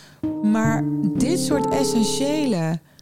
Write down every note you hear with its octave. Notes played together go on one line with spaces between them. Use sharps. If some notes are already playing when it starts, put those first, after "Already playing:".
D#4
D3
F#3 C4
A4
G#4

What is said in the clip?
Maar dit soort essentiële